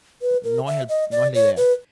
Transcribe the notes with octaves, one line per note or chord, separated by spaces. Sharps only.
B4
A#4
E5
D#5
D5
C#5
B4